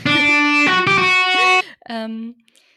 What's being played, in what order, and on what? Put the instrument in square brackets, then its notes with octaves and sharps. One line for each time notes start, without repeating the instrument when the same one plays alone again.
[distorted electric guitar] D4
F#4
G4
F#4